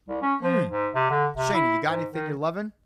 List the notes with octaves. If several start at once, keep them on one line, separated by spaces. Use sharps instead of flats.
C2
C#4
F3
G#2
C3
D3
C3
E4
G#2
D#3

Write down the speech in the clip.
Shani, you got anything you're loving?